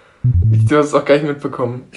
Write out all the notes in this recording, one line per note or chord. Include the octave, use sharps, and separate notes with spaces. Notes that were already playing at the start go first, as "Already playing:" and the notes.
B2
F2
A2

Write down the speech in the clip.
Ich, du hast es auch gar nicht mitbekommen.